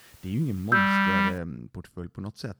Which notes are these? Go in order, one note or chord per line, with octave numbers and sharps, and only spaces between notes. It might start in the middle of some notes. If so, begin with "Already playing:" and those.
G3 E6 G6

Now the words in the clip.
det är ju ingen monsterportfölj på något sätt.